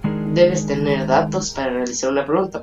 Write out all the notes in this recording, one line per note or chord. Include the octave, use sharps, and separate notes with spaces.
D#3 G#3 D4 D#4 G#4 A#4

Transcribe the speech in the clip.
debes tener datos para realizar una pregunta.